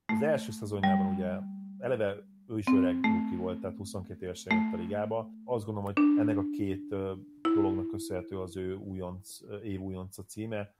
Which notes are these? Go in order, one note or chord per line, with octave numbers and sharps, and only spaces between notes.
A3
G3
C4
A3
A3
D4
E4